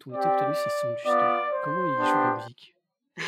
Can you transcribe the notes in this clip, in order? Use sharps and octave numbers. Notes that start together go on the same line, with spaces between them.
C4 G4 D5
B3 F4 D5
C5
B3 D4 G4